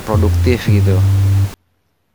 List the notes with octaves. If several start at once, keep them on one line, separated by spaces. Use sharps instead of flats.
F2
G2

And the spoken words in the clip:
produktif gitu.